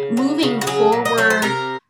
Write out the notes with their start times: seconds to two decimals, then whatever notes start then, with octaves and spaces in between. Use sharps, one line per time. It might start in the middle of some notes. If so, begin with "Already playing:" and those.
Already playing: C#3
0.17 F#3
0.43 C#3
0.61 F#4
0.67 F#3 G#4
0.92 A#2
1.05 D#5
1.18 F#3 C#5
1.30 C5
1.42 C3 A#4